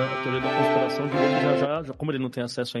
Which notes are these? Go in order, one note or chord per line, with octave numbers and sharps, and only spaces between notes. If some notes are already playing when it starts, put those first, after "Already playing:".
Already playing: C3
D4 A4 E5 G5
D3 C4 F4 C5 E5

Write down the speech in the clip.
a teoria da conspiração diria que já, já, já, como ele não tem acesso à